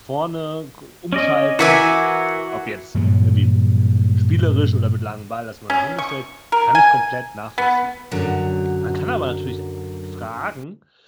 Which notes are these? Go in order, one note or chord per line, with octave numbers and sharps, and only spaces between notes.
C#4 D5 D#5
E3 F#4 A#4 E5 F#5 G#5 D6
G2 A#2 E3 F#3
C#4
C#6
A#4
G#5
B3
F#2 D3 F#3